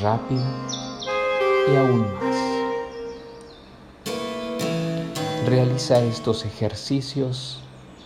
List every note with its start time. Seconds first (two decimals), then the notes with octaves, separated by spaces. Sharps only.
0.08 G#3 A#3 C4
1.06 G#4 C5
1.39 G4
2.21 C4 A#4
4.06 A3 A#3 E4 B4
4.59 C#3 E3 A3
5.15 A2 D#3 B4
5.95 A3